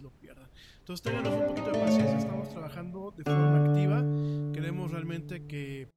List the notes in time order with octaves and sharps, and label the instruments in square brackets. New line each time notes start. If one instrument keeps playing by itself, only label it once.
[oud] C3
D4
D#4
A3
C#5
C#3
[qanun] D3 C#6